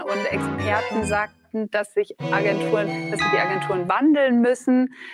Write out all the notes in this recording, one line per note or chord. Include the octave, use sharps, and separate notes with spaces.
G4 C5 D5 B5 F#6 D7
F#2 D#3 G#3 B3 C#4 F#4
G2 D5 A#6
B4 C5 F5 F#5 A5
G#3 A5
E2 G6 D#7
D3 E3 B3 B4 C#5
D3 G5 C#7
F4 G#5 D#6 B6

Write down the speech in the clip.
Und Experten sagten, dass sich Agenturen, dass sich die Agenturen wandeln müssen,